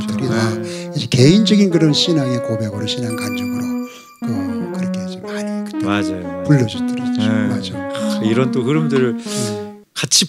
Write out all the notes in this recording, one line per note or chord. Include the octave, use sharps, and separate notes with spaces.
F3
F#3
G#3
B3
C#4
C#4
B3
A#3
C#4
A#3
F3
F#3
G#3
D#4
C#4
B3
B3
C#4
A#3
A#3
G#3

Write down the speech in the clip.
것들이 네. 다 이제 개인적인 그런 신앙의 고백으로 신앙 간증으로 그 그렇게 이제 많이 그때 맞아요. 불러줬더랬죠. 네. 맞아. 아, 이런 또 흐름들을 음. 같이